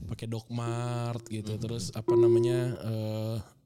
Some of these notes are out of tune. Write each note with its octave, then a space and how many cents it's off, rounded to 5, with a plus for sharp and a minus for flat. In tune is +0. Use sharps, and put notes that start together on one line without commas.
F4 -20
F4 +10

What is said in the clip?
pakai dogmart gitu terus apa namanya eh